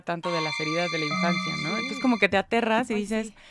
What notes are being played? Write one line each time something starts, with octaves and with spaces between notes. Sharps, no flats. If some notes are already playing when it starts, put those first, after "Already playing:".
A#5 C#6 D6 C7
F#3